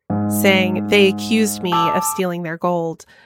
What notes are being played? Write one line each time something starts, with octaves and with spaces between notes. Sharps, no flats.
G#2
A5 D6 E6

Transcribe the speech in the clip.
saying they accused me of stealing their gold.